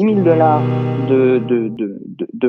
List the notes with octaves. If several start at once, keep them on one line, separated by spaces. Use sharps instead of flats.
B2 D#3 G3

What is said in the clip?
000 dollars de,